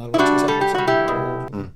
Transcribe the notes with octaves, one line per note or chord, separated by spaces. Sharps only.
E4
G3 D4 F#4
G3 A4
G4
G3 F#4
E4 G4
B2